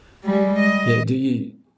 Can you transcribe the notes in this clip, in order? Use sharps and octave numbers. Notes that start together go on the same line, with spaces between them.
G3 G#3
D#5